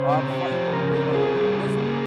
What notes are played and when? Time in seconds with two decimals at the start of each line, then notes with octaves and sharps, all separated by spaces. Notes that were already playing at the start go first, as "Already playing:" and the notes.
Already playing: C#3 C5 C#5
0.09 C4
0.30 G4
0.52 F3
0.72 C#3 A#4
0.93 C4
1.14 F4 G#4
1.35 G3
1.56 C#3
1.77 A#3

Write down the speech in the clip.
آپ فہ کم بین بالقست